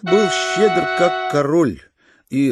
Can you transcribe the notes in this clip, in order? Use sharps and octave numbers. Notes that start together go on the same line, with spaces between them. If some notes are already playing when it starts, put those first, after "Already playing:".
F#4 E5 F#5